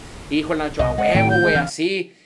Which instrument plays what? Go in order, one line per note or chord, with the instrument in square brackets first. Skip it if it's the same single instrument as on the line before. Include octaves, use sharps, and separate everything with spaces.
[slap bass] C2 B2 [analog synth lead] D#5
[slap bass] G#3 [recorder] F#5
[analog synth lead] A2 [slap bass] D#3 A3 C4 [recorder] G5
[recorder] G6
[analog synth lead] G#3
[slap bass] E3 C4 D4 [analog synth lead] F5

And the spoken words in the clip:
Ah, y dijo el Nacho, a huevo, güey, así.